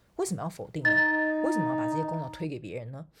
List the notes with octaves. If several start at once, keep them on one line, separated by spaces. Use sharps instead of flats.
D#4 A6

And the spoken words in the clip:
为什么要否定呢？为什么要把这些功劳推给别人呢？